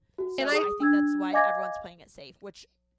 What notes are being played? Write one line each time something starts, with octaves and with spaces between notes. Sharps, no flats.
F#4
G#4 D#6
D4 E6 G#6
D#5 F5 G#5 D6 G#6 A#6